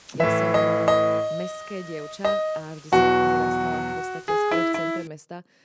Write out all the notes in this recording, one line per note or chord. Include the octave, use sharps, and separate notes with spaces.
A2 E3 E5
D#5
D#5
D#5
E2 B2 F#3 F#4
G#4
E4
E4